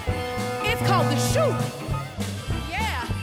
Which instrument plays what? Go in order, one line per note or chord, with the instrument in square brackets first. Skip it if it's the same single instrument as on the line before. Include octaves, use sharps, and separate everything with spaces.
[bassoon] B3
[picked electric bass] A#2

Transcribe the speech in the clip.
It's called the shoot. Yeah,